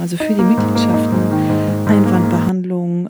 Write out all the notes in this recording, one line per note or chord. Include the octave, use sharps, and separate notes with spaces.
D#4
A#3
G#2
A#3
D#4
G#2
D#3
G#2
G#2
G#2
A#3
A#3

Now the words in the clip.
also für die Mitgliedschaften, Einwandbehandlung,